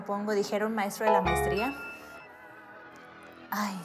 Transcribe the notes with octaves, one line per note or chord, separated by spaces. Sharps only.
A4 B4 E5 G#5 A5
C#2 F4 G#4 F#5 D6 A#6
F6 E7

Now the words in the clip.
pongo, dijeron maestro de la maestría, ay,